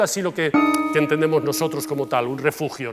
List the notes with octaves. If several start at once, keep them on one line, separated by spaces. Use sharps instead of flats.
D4 D#4 D#6 C#7